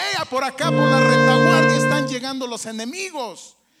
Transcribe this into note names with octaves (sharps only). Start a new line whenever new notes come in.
D3 A#3 C5